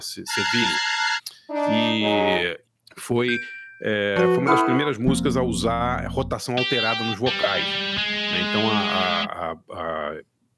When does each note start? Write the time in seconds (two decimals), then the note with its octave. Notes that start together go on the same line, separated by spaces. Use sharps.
0.25 A5 A#5 F6 F#6 G#6 C7
1.50 D4 D#4
2.01 F#3 D#4 G#4
3.28 G6 D7
4.16 F3 F#4 B4
4.47 A3 B3 E4 B4 F6 C#7
5.07 E1 F3 A#3 C4
6.58 G4
7.27 G3
7.98 G#3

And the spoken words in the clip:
Seville. E foi, é, foi uma das primeiras músicas a usar rotação alterada nos vocais. Né? Então a, a, a,